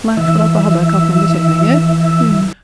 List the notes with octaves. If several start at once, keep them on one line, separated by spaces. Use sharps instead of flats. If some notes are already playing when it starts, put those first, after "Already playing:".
E3 E5